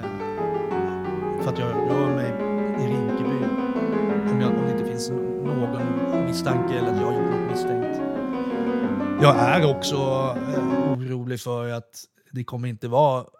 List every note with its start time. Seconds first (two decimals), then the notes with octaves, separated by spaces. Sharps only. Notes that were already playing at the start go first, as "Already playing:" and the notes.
0.03 G2 G4
0.20 A4
0.37 E3 G3 G#4
0.54 G4
0.70 F#2 F#4
0.88 F#4
1.04 D#3 F#3 G4
1.22 G#4
1.39 F2 A4
1.55 A4
1.72 D3 F#3 G#4
1.90 D4
2.06 A#2 C#4
2.23 G3
2.39 G3 G#3
2.58 G3
2.74 B2 G#3
2.91 B3
3.08 F#3 C4
3.25 B3
3.41 A2 C4
3.58 B3
3.75 E3 G3 A3
3.92 G#3
4.09 G#2 G3
4.26 G#3
4.43 F3 A#3
4.60 A#3
4.77 B2
5.11 F#3
5.45 A2 B3
5.62 C#4
5.78 F3 C4
5.96 C#4
6.12 F2 E4
6.46 C3 D#3 F#3 F4
6.80 E2 F#4
6.98 G#4
7.14 C#3 F3 G#4
7.31 G4
7.49 E2 F#4
7.64 F#4
7.82 C#3 F#3 D#4
7.99 C#4
8.16 E2 C4
8.33 B3
8.50 B2 G3 A#3
8.66 B3
8.83 G2 C4
9.00 D4
9.17 D#3 G3 F4
9.34 C#4
9.51 F#2
9.84 D3 F#3
10.18 E2
10.35 C4
10.53 C3 D#3 F#3 C4
10.70 C#4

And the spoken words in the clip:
eh, för att jag rör mig i Rinkeby om, jag, om det inte finns någon misstanke eller att mm. jag har gjort något misstänkt. Jag är också eh, orolig för att det kommer inte vara